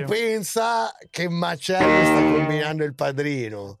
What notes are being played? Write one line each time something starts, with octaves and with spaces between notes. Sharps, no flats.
D#2 D#3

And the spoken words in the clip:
tu pensa che macello sta combinando il padrino.